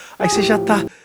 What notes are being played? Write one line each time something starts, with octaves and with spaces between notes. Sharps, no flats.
G#4
A2 G4
F3
A2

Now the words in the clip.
Aí você já tá